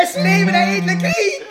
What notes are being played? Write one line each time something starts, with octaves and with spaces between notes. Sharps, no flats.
F3
G3
F3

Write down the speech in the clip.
Es lebe der edle Krieg!